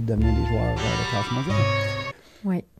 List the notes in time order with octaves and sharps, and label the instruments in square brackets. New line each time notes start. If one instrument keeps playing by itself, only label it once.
[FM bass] C#2 [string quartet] F4 F5 A5
[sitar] F#3 G3 [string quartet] B5 D6
[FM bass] G#2 [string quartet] C3 [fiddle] C#5 [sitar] D#5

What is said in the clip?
de devenir des joueurs euh, de classe mondiale. Oui.